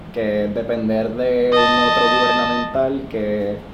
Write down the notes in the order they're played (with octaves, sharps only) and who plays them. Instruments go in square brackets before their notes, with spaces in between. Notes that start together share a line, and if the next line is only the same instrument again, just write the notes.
[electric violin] D#5 A5